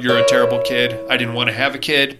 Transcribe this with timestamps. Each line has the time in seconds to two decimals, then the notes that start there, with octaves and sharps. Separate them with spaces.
0.08 E4 A#4 C#5 E5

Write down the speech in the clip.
you're a terrible kid. I didn't want to have a kid,